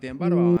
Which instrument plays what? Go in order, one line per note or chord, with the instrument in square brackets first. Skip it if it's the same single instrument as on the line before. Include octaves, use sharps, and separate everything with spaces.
[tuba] F3